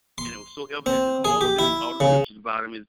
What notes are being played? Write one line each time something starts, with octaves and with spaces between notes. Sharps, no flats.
C6
C4
G#4
G4
E4
C#3